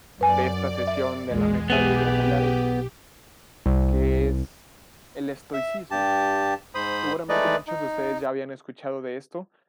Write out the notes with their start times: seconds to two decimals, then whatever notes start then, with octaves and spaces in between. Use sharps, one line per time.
0.21 F#2 B4 D5 G#5
0.87 E5
1.28 A#1 E2 G#3
1.70 B1 B3 G4 G#4
3.66 C2
5.53 E5
5.91 G2 G4 A5
6.75 G#2 C5 B5 D#6
7.29 G#3 A3 D#4 B4 D5 D#5
7.68 D#4